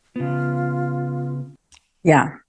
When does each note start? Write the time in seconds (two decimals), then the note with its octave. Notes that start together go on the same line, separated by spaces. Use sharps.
0.16 C#3 B3 F4